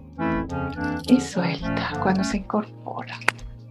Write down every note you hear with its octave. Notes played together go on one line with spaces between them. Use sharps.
F2 E3 A3 C#4 E4
F2 C#3 F3 C#4
F2 E3 A#3 D4
E2 D3 F3 C#4
C#3 E3 G3 C#4
A#2 F3 A3 C#4
G2 D3 F3 A#3 D4
A3 C#4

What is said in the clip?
y suelta cuando se incorpora.